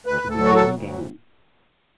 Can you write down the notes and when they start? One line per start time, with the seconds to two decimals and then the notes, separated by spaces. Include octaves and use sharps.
0.06 D2 B4
0.22 D2
0.30 A4
0.38 F#3
0.45 F#4
0.55 D2 A4
0.70 D2
0.87 F#3